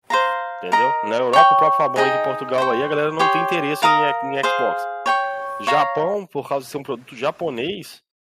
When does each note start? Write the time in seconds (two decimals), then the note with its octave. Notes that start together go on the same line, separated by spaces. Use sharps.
0.10 C5 F5 A#5
0.72 A#4 D#5 A#5
1.33 C#5 G5 C#6
1.96 D#4 G#4 D#5 G5
2.58 C5 G5 C#6
3.19 G4 C#5 G#5 C6
3.82 A#4 F5 A#5 D#6
4.43 G#4 C5 F5
5.06 C#5 G5 C#6
5.67 C#5 F5 A#5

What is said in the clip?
Entendeu? Na Europa, o próprio Fabão aqui em Portugal aí, a galera não tem interesse em, em Xbox. Japão, por causa de ser um produto japonês,